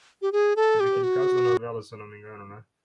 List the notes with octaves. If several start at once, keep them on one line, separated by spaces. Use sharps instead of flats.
G4
G#4
A4
G4
F#4